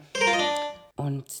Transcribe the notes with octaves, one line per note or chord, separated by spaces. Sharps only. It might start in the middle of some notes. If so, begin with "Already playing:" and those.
C5
A#4
F4
D#5
D4